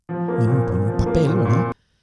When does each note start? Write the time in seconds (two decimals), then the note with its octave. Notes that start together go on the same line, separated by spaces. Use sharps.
0.09 F3
0.28 A#3
0.47 A#2
0.67 A#2
0.87 F3
1.06 A#3
1.26 A#2
1.45 A#2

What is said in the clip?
bueno, en un papel, ¿verdad?